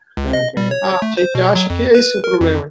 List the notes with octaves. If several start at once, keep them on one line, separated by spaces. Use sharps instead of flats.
C#2
D#5
G3
C#5
A3
C5
B2
F#3
F2
B4
A#4
F2